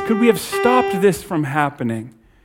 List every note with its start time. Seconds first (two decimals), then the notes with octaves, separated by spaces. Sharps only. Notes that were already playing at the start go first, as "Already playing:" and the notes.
Already playing: G4
0.53 G4